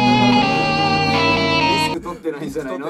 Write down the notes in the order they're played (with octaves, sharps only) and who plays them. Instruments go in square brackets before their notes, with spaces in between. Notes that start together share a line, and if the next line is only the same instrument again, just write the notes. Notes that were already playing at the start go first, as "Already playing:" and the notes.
Already playing: [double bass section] B2 G#3 B3 [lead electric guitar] G#4
[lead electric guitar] G#4
[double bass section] G2 D#3 A#3 C#4 [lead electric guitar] G4
[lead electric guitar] E4
E4
D#4